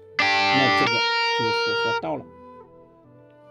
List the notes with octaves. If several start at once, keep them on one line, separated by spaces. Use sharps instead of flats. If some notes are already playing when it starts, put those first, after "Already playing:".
D4 G4
A#4